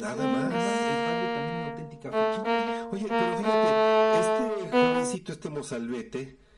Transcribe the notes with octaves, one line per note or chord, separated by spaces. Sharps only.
C4
A#3
A3
A#3
A#3
A3
B3